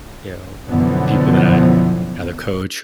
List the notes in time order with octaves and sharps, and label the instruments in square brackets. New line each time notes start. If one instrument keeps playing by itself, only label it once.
[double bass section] F#2 B2 D3 E3 F3 B3